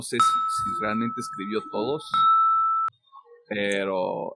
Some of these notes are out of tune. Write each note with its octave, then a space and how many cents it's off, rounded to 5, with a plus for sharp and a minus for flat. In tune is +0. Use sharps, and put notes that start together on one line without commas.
E6 -15
E6 +5